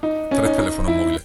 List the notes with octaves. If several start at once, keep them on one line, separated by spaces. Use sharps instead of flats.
D#4
C#4
D#4
D#4
E4